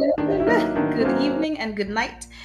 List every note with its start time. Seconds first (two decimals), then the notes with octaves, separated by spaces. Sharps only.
0.18 D#3 D4
0.40 E4
0.47 F#3 A#3 D#4
0.75 D#3 D4
1.01 C4
1.05 F#3 A#3 C#4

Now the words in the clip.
good, good evening, and good night,